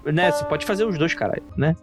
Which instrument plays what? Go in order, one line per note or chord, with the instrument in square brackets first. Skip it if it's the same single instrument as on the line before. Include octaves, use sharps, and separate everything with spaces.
[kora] D4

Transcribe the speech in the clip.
né? Você pode fazer os dois, caralho, né?